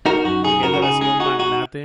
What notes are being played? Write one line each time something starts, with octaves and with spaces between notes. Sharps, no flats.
D#4 F#4 A#4
F#2 F#4
D#4 G#4
C#3 F#4 A#4
F#4
D#4 G#4
G#3 G#4
D#4 F#4
D#4 F#4